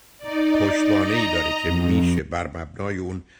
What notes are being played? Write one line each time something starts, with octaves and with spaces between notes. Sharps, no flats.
D#4 D5
D#5 A#5
F2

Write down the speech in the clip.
پشتوانه ای داره که میشه بر مبنای اون